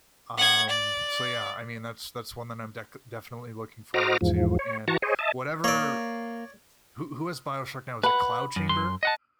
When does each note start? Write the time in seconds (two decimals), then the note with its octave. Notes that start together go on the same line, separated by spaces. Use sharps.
0.38 F#5 G#6
0.69 D5
3.94 F#4 C5 D#5 A#5 D6 F6
4.21 E2 G#2 F3
4.59 C#5
4.88 E3 F#4 A5 A#5 C#6
5.02 G#4 C5 C#5 D#5
5.19 D#5 E5 A5
5.64 A#3 C#5 D5
8.03 B4 F#5 B5
8.56 F#2
8.69 F#2 C6
9.03 D#5 F#5 A5